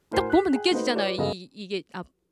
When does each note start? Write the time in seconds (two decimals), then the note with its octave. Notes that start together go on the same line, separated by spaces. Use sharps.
0.11 A2 F#4 A#4 C5 G#5 C7
0.30 F#6 B6
0.53 G#4 G5
0.71 A3 D#4 F#4 B4 C5 D#5
0.94 F4 G4 B4 C#5 D5
1.18 G1 C#3 F#3 G#4 A4 D#5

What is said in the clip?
딱 보면 느껴지잖아요. 이 이게 아